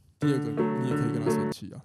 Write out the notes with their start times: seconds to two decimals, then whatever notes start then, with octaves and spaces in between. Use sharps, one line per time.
0.22 D3
0.57 F#3 A3
0.91 D3
1.26 F#3 A3